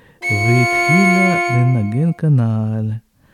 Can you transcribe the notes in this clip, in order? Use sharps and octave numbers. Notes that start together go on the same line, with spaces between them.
F4 C#7